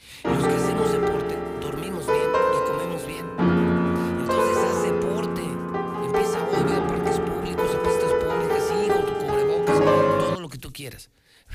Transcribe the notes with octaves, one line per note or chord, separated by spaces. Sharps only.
D2 C3 F3 A#3 D4 G#4 A#4
G4 A4
G4
A4
G#4
G4
A4 B4
A#4 C5
F#1 F2 C#3 F3
C5
A4 B4
G4 A4
G#4
G4
G#4
G4 A4
G#4 A#4
E1 D2 C#3 F3 A#3 G4 A4
G4
G#4
G4 A4
A4 B4
A4 B4
A4 B4
G#4 A#4
G4 A4
G#4
G4
G#4
G#1 G2 E3 G#3 G#4
C#5
C5 D5